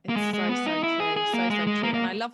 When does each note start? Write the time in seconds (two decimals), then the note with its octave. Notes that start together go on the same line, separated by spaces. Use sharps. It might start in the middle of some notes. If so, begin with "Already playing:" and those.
0.09 A#3
0.16 G#3
0.33 G#3
0.50 B3
0.66 D#4
0.83 E4
1.00 G#4
1.16 G#4
1.33 A#3
1.50 G#3
1.67 G#3
1.83 A#3
1.94 A#3